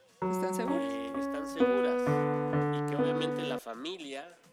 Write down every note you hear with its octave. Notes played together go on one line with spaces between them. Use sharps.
F#3
C#4
C#4
B3
D3
D3
B3